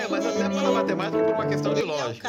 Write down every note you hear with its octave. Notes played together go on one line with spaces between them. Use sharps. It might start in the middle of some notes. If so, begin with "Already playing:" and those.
Already playing: F#3
C#4 E4
G3
C#4 G4 B4
E3
A3 E4 A4
D3
D4 A4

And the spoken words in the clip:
É, mas né? até ele pela é... matemática por uma questão de lógica.